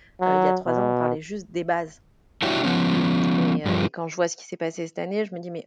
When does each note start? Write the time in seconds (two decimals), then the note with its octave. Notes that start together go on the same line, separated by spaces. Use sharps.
0.21 F#3
0.67 B2
2.42 D4 E4 F#4 G4 C#5 E5
2.63 F3 B3 C#4
3.66 G2 F3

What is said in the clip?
il y a trois ans, on parlait juste des bases. Mmh. Et, et, quand je vois ce qui s'est passé cette année, je me dis mais